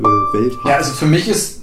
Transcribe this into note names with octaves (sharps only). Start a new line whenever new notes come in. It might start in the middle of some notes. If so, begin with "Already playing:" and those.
D6